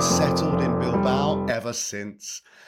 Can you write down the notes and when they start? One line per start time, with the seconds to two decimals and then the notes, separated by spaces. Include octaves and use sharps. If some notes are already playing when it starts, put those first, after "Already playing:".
Already playing: F1 F2 D6 D#6
0.10 F2
0.52 F1
0.94 G3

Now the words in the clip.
settled in Bilbao ever since.